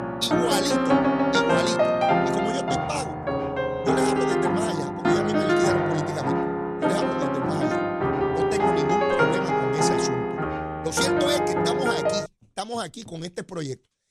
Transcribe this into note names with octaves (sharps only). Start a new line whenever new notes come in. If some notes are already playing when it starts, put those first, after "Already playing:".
Already playing: C2 A#2 F3 C#4
A#1 A#2 F3 D#4
C#4
C4
C2 C3 D#3 C#4
C#4
C#4
A#4
C2 A#2 F3 C5
D#5
G5
C#2 C3 F3 F5
F5
F1 D#2 D#3 F5
F1 D#2 C#3 C#5
C5
C2 C3 D#3 G#4
G#4
G4
F4
G#1 G2 F3
A#1 G#2 D#3 F4
D#4
F4
G1 G2 D#3
C#2 C#3 F3
C#2 C3 F3 D#4
C4
C#4
G#1 G2 F3
D#4
F4
F1 D#2 C#3 G4
G4
G4
C2 C3 F3 G#4
G#4
C#5
C5
C2 C3 D#3 A#4
G#4
C#2 C3 F3 G#4
D#2 D#3
G1 G2 F3 A#4
F4
D#4
G#4
G1 G2 F3 G#4
A#4
D#5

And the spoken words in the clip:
Igualito, igualito. Y como yo estoy pago, yo les hablo desde el más allá, porque ya a mí me liquidaron políticamente. Yo les hablo desde el más allá. No tengo ningún problema con ese asunto. Lo cierto es que estamos aquí, estamos aquí con este proyecto,